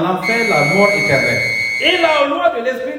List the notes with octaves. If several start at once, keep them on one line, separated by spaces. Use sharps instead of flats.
C7 C#7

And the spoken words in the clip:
l'enfer la mort éternelle. Et la loi de l'esprit